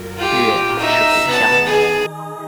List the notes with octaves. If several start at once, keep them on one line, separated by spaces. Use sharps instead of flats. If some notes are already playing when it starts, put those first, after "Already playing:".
F4 G4
D#4 E5
B3 A5
G#4